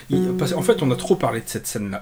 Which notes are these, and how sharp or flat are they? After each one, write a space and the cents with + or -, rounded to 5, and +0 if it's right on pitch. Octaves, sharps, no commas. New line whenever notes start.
F#3 -15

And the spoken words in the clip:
parce en fait, on a trop parlé de cette scène-là.